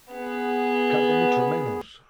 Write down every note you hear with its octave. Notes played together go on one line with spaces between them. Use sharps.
B3 G#4